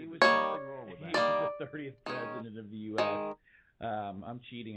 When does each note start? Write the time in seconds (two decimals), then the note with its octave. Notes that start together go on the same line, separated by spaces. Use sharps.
0.22 D#3 G3 A#3 C#5
1.14 D#3 G3 A#3 D5
2.06 D#3 G#3 C#4
2.98 D#3 G#3